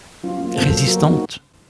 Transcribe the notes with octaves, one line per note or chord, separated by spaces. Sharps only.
F#3 C#4 F4
A#3
A#3 A4 C5
F#3
F#3 F#4 A#4
A#3 D#4 F#4